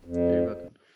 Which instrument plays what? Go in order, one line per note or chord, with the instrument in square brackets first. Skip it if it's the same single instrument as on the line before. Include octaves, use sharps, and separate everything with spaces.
[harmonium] F2